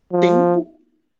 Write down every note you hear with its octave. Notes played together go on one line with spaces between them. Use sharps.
F3